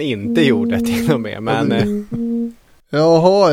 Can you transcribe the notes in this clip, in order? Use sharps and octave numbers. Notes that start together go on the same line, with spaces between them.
A#3
G#3
A#3